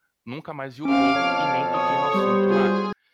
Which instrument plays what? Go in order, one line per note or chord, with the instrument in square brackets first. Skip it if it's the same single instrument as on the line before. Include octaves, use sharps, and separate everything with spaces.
[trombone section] D#2 C3 [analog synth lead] C#4 [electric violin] F5 D6
[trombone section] F2 B2 A4 [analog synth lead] C#5
[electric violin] C#5 [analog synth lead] D#6
[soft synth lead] G3 [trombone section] B3 F#4 C5
[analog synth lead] F4 [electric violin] G#4